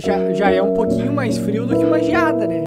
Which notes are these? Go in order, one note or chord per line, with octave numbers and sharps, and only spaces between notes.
F#3 C#4 F#4 A#4 E5
F#3 C#4 F#4 A#4 E5
A#2 F#3 C#4
A#2 F#3 C#4
A#3 E4 B4 E5
A#3 E4 B4 E5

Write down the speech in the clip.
Já, já é um pouquinho mais frio do que uma geada, né?